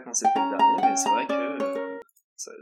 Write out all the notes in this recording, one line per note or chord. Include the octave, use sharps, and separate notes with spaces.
G5
C#4 A#5
A#5
F#5
C#4 G5
A#5
C#4 D5
C#5
A#4